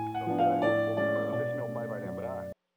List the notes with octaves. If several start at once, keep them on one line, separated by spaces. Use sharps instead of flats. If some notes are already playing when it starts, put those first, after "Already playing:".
Already playing: A2 G#5
F#5
F3 B3 D4
F5
A2 D5
G#3 C#4 D5
B2 D5
A3 C#4
F#2